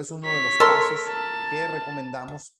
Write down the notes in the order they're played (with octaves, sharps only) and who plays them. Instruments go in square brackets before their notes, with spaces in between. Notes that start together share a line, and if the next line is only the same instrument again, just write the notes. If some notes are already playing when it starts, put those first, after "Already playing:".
[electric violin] C#5 B6
[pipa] A4 C6 [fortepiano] A#4
[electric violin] A5